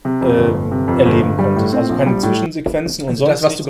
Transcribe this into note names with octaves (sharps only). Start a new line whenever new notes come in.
C3
F2
G1
G1
C3
F2
G1
G1
G3
A2
C4
A#1
G3
A2